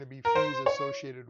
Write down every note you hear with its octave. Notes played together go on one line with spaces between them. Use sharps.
A#4
C5
C#5